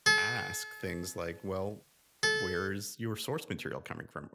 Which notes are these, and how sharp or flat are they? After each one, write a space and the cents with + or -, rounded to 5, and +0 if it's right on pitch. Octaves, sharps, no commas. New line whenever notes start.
A4 -45
A4 -25